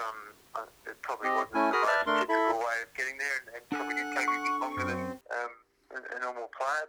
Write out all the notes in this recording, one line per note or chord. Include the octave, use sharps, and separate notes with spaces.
C4 G4 D#5
A3 C#4 E4 G#5
F#4 G#4 A#4 B5 D#6 F6
B4 D5 E5 A5 F6
A3 D4 A#4 C6
E4 A4 E5 B5
D4 A4 F#5 G#5
C#6
F#2 C4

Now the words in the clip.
Um, uh, it probably wasn't the most typical way of getting there, and, and probably did take a bit longer than um, a, a, normal player.